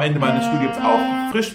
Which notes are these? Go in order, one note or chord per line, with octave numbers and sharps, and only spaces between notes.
A#3
C4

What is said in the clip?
Ende meines Studiums auch frisch